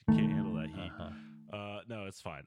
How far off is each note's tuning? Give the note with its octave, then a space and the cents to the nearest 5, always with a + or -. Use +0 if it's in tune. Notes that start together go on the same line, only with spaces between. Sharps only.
D#3 +10 A3 +0